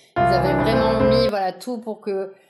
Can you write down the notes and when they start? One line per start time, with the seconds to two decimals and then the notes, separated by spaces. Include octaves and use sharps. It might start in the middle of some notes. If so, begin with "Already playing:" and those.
0.16 C2 F4
0.38 E3
0.45 D4
0.58 C2
0.72 C4
0.79 C2
1.00 C2 C4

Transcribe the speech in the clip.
Ils avaient vraiment mis, voilà, tout pour que,